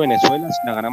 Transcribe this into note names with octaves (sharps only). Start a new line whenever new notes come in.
G5
F5